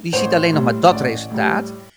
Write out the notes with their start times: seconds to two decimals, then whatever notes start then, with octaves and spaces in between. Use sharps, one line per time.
0.13 A1 C5
0.53 A2 G3
0.91 A1 D5
1.30 A2 G3